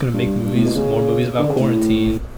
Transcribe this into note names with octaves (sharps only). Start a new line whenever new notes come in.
G2
G2
A2
B2
C#3
D3
C#3
A2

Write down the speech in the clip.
gonna make movies, more movies about quarantine.